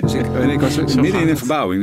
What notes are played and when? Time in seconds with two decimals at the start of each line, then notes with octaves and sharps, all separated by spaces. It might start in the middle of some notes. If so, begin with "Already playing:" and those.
0.03 F1
0.42 D3
0.81 D3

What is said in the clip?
Dus ik, en ik was midden in een verbouwing.